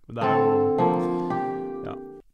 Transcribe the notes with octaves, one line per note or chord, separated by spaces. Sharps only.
D3 C4 A4
F3 A#3
G4